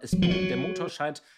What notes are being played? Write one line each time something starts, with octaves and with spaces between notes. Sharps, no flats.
F#3
F3
F#3